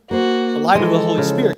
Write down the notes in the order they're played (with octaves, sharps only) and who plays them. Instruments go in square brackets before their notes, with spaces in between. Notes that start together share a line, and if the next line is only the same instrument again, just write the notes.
[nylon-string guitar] A#3 C5 [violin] F#4
[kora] E3 G#3 [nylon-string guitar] F3 [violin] A4
[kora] C#3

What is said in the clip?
the light of the Holy Spirit.